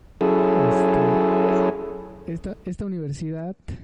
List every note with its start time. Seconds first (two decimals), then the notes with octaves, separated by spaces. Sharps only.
0.21 F#3 C#4 E4 G#4 A4